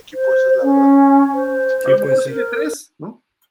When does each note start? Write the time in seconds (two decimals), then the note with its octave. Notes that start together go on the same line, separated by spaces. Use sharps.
0.14 C5
0.63 C#4
1.34 C5
2.29 A#4